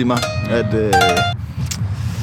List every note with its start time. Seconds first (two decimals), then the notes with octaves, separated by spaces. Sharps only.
0.17 F5
0.22 D#5
0.93 G5
1.01 F5
1.09 D#5
1.17 F5